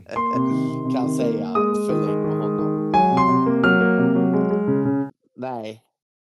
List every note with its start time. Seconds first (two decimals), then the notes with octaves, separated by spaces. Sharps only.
0.16 A#3 C6
0.34 C3
0.50 D#3
0.68 C3
0.85 C3
1.03 D#3
1.20 A#3
1.38 A#3
1.55 G#3 D#6
1.73 G#3
1.90 D#3
2.06 G#3
2.24 D#3
2.42 G#3
2.59 D#3
2.77 G#3
2.93 F#3 G#5
3.11 C3
3.17 C6
3.29 C3
3.46 A#3
3.63 F#3 F6
3.81 A#3
3.98 C3
4.15 F#3
4.33 G#3
4.50 G#3
4.68 C#3
4.85 C#3